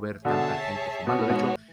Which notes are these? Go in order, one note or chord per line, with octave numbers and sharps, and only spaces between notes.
B2 D3 G#4 C#5 E5 A5
B2 B3 F#4 C#5
A2
G#2 B2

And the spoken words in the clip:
ver tanta gente fumando. De hecho,